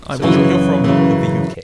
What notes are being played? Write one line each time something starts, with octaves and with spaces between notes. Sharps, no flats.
F#2 C#3 E3
F#2 C#3 E3